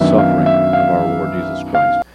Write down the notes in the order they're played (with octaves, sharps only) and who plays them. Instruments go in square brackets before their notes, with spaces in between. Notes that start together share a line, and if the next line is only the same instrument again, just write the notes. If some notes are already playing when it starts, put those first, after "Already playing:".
Already playing: [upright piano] F#2 D#3 F#3 B3 D4 [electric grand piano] E5
[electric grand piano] F5
E5
F5
F5